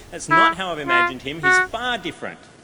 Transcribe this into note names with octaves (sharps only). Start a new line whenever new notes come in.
E4
F4
F#4